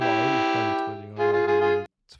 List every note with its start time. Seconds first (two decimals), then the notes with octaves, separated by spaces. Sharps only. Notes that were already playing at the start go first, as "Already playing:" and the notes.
Already playing: E4 G4
1.18 F4 G#4
1.32 F4 G#4
1.47 F4 G#4
1.61 F4 G#4